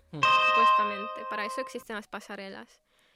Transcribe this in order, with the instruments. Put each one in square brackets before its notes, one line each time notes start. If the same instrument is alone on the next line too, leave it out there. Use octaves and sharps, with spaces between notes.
[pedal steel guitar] C5 D#5